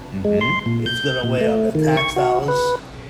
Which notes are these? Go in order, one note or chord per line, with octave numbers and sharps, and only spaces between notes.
G#3
C6
A#2
G6
A#2
A3
D#3
C#6
F#4
B4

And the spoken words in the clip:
Mm-hmm. It's going to weigh on the tax dollars.